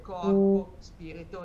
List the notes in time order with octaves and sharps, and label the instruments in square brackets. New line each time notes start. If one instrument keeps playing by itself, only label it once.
[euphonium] G3